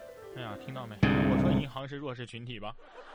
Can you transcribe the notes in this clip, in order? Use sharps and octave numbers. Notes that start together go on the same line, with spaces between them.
C2 G#2 D3